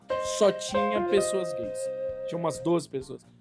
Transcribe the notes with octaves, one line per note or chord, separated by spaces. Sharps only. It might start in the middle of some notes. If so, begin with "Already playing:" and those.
C5 D#5
D#5
G5
C5 F5
F4
C5
D#5